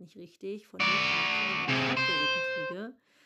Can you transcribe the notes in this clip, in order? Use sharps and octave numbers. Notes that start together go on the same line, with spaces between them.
F#4 D5
C3 G#3
C5